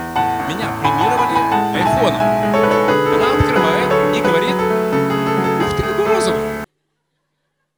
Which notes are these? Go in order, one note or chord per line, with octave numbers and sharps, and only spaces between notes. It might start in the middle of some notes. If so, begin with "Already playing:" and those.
Already playing: E2
A2 F#5 A5
A1
A1
A1 G#5 B5
F#5 A5
A1
G#5 B5
A2
G#5 B5
G#3 F#5 A5
B1
A5
E5 G#5
B1
G#3 E5 G#5
G#3
A4 C#5
B1 B4
A4 C#5
D3 G#4 B4
A4
D2
G#4
D3
A4
F#3 G#4 B4
D2
A4 C#5
D3
F#3 G#4 B4
F#3
A4
A3
C#3 A4
G#4
A3
A4
F#3
A4
D2 G#4
A3 G#4
A3 A4
D2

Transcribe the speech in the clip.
меня премировали айфоном. Она открывает и говорит, ух ты, какой розовый.